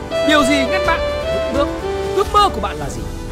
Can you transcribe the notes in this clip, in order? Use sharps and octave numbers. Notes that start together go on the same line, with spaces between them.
E5
E5
D5
D5
E5
E4
G4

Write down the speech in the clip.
Điều gì ngăn bạn vững bước? Ước mơ của bạn là gì?